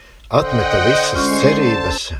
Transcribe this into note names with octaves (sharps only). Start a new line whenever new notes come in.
D3 C5 D#5 F#5 G5 E6
G#3 C#4 F4 C#6 C7
A5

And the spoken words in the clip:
Atmeta visas cerības